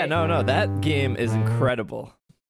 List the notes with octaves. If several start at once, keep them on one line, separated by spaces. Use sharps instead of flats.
G2
A2
A#2